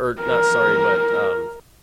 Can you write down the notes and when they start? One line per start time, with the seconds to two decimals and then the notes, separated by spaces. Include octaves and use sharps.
0.21 A#4